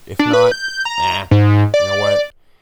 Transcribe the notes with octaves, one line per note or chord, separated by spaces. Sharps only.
D4
B4
G6
A#5
G#2
D5